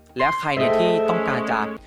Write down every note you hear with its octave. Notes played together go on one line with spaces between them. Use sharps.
C6
A3 G#4 C5 D#5 E5 G5
G#3 C#4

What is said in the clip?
แล้วใครเนี่ยที่ต้องการจะ